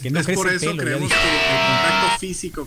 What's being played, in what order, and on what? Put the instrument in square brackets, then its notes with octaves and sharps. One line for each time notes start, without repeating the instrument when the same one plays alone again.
[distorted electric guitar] A#4 E5